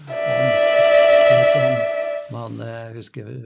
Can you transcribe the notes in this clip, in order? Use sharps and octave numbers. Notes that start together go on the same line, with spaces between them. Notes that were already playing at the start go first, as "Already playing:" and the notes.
D5 E5